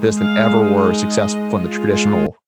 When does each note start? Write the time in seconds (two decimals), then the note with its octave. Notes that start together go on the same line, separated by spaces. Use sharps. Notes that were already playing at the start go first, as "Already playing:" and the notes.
Already playing: G#3 D#4
0.19 F5
0.65 D#5
1.56 G#3 F4